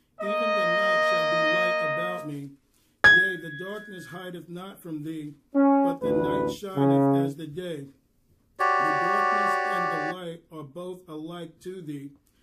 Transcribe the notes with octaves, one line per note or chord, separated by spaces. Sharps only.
A#3 D#5
G#6
C#4
A1 D2 B4
C#3
F#4 G4 C#5 D5